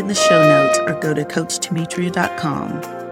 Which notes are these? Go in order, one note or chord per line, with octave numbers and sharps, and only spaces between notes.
D#5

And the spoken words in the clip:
in the show notes or go to CoachTemetria.com.